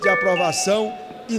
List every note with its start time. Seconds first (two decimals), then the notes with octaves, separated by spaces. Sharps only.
0.02 B4 D6 A6 C#7
0.36 G5 E7 F7
0.56 F#5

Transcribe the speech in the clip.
de aprovação e